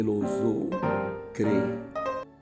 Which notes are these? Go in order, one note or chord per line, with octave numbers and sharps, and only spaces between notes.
C3 G3 C4
C5
G2 F3 C4 A#4
A#2 G3 A#3
D#5
C5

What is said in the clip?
ele ousou crer,